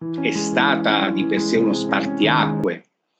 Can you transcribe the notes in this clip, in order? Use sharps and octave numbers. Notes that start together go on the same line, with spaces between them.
E3
C#4
G#3
E3
C#4
C#4
E3
E3
G#3
C3
G#3
C#4
C#4
D#3
G#3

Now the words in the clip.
è stata di per sé uno spartiacque,